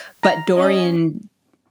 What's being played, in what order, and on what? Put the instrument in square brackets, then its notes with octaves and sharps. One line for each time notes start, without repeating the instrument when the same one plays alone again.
[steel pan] A#5
[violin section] C#4 [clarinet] D#5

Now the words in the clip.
But Dorian